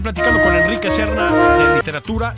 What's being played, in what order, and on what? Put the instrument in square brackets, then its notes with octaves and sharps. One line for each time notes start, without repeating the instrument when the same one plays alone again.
[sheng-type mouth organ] F4 [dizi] D#5
[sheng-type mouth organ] D#4
F4
[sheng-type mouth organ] D#4 [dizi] C#5
[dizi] C5
[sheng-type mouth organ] F4
[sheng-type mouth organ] D#4 [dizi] A#4
[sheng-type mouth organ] F4
[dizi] A#4